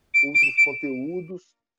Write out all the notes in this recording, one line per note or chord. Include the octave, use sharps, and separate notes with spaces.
D7
D7
E7
D7